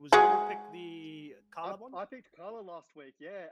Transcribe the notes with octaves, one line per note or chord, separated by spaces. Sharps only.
G#3 F#4 G#4